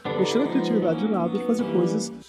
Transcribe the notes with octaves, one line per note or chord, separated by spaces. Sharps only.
D3 G3 B3 D4
D#4
E4
D4
F3 G#3 B3 D#4
F#3 A#3 C#4
F#3 B3
E3 G3 A#3 C#4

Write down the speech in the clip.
deixando a criatividade de lado de fazer coisas